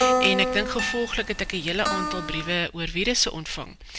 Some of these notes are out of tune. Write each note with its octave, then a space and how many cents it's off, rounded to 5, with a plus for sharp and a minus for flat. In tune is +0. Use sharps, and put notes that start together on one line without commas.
B3 +45
A5 +25
D4 +45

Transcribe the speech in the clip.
en ek dink gevolglik het ek 'n hele aantal briewe oor virusse ontvang.